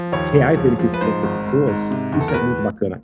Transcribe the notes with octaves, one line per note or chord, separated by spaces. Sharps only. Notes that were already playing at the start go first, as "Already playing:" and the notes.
Already playing: F3
D#2 C#5
E1
F3
F3
B4
G#2 C5
G#1
G#1
G#2
C3
E2
A4
A#4
E2 B4